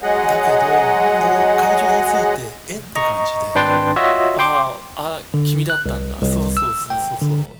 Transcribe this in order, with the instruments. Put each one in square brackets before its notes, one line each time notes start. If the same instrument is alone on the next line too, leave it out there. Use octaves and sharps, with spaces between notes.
[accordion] F#3 G#3 G#4 D#5 F#5
[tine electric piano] D#5 A#5 C#6
G#1 D4 B4 G5 C6 A6
F4 F#4 C#5 D#5 E5 E6
G5 C6 D6
D3
F#6
C2
C2
E6
G5
D3